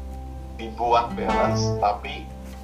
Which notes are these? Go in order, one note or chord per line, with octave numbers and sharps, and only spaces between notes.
E1
G#1 A3
A2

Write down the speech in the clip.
dibuat balance tapi